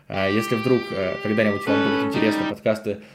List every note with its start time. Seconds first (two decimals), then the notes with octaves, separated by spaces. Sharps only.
0.14 G4
1.67 C#4 A4 B4
2.14 G3 D#4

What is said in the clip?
если вдруг э, когда-нибудь вам будут интересны подкасты